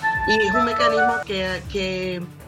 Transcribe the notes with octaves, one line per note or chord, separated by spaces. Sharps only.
A5
A5
E5
D5
F#5